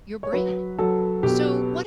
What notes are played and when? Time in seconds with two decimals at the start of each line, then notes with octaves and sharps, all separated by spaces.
0.23 C#5
0.33 F#3 B4
0.79 F#3 A4
1.23 B2 G4